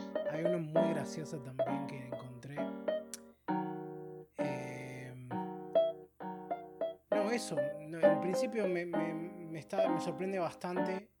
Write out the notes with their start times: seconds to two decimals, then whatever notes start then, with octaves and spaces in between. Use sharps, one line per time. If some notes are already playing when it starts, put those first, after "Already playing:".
Already playing: G3 A#3 C#4
0.15 D#5
0.25 D5
0.34 D#5
0.45 D#5
0.75 G3 A#3 C#4 E5
1.59 E5
1.66 G3 A#3 C#4 F5
2.12 E5
2.57 G3 A#3 C#4 E5
2.88 D#5
3.48 D#3 F#3
4.39 D#3 F#3 A3 D4
5.31 D#3 F#3
5.75 E5
6.20 D#3 F#3
6.51 F5
6.81 E5
7.12 G#3 C4 D#4 D#5
7.57 D5
8.03 G#3 C4 D#4 D5
8.33 C5
8.64 C#5
8.93 G#3 C4 D#4 D#5
9.78 E5
9.84 G#3 C4 D#4 F5
10.76 F#3 A3 D4